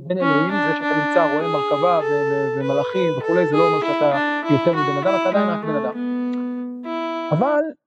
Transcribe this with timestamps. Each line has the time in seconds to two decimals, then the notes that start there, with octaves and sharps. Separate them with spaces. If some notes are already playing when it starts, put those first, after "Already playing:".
0.21 C#4
0.51 D4
0.82 D4
1.42 G#4
2.02 A4
2.62 B4
2.94 B4
3.23 A4
3.54 G#4
3.84 E4
4.14 D4
4.44 E4
4.75 F#4
5.04 E4
5.34 G#3
5.64 A3
5.95 B3
6.85 E4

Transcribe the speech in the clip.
בן אלוהים, זה שאתה נמצא, רואה מרכבה ומלאכים וכולי, זה לא אומר שאתה יותר מבן אדם, אתה עדיין רק בן אדם. אבל